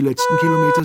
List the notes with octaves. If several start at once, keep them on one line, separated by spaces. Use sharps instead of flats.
B4
B4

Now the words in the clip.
letzten Kilometer